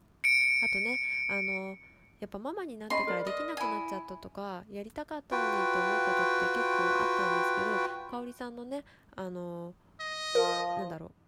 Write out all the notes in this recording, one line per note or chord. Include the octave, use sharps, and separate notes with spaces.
C#7 D7
C#4 D#5 B5 C6
A#4 D5
D#5
E4 G#5
F4 F#4 B4 G5
D#5
F3 A#4